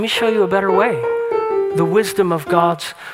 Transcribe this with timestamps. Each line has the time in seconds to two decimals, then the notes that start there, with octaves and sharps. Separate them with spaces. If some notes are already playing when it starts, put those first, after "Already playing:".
0.17 A#4
0.69 A4
0.74 A#4
1.03 A#4
1.31 A4
1.50 G4
1.71 G4
2.46 F4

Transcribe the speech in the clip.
me show you a better way the wisdom of God's